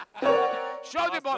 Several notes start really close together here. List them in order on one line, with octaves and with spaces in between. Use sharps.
C4 C#5 A#4 D5 F#5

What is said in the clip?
Show nós, de bola!